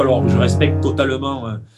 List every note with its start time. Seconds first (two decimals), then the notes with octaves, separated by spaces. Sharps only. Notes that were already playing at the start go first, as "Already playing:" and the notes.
Already playing: F#2 C#3
0.22 F#3
0.55 D#3